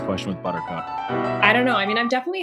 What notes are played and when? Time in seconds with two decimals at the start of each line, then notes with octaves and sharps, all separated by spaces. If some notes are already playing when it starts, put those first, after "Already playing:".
Already playing: B2 A3 C#4 E4
0.45 A5
0.57 B5
0.68 F#5
0.78 E6
0.87 A5
0.98 G5
1.08 B2 G3 B3 E4 F#5
1.24 E5
1.40 F#5
1.56 F#5
1.71 G5
1.87 D6